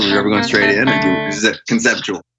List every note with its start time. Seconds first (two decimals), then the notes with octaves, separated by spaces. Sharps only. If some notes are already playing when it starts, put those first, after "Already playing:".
Already playing: C2
0.11 C3 A3
0.37 A#3
0.50 C2
0.62 A3
0.87 D3 A3